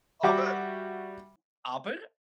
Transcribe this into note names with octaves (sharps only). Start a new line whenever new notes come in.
G3 F#4 E5 D6